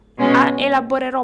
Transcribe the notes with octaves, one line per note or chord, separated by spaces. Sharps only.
B2 G#3 C#4